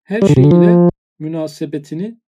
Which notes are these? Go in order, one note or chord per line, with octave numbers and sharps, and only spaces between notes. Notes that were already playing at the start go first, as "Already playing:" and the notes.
G3
D3
C3
D3
F3